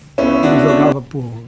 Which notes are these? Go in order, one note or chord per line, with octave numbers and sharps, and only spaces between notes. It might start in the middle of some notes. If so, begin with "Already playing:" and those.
C#2 B2 G#3 B3 C#4 E4
D4 F#4
D4